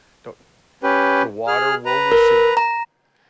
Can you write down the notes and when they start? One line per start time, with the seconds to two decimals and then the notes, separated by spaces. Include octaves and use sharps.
0.83 C#4 G4 B4
1.47 G#4 F6
1.86 B4 A#5
2.12 A#4
2.57 A#5